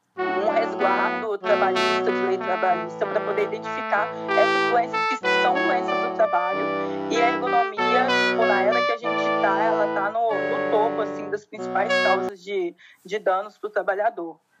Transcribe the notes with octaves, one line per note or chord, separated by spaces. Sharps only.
A2 F#3 F#4
D4
B3
B2 F#3 A3
A3
B3
A3
A2 E3
G3
A3
A2 E3
G4
A4
A2 F#3 B4
C#5
D5
D5
G2 E3
E4
G4
B2 F#3 A4
B4
C#5
D5
A2 E3 D5
B4
G2 D3 F#3 C#5
B2 F#3
C#5